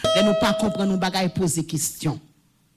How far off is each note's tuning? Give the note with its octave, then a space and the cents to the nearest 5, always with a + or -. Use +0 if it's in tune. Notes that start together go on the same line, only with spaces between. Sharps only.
E5 -45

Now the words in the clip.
Là, nous pas comprendre nos bagailles poser question.